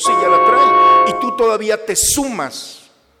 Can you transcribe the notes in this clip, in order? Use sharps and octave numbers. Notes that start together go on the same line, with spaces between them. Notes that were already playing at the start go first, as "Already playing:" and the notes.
G#2 F4 F#4 C5 C#6